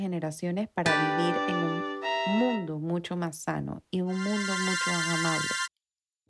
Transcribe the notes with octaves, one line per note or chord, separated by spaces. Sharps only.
D4 G4 B4 D5 A5
E5 A#5
C6 F6 G6 A6 B6 C7